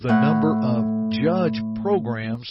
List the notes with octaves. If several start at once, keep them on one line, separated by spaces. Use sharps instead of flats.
A2 F#5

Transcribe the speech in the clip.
the number of judge programs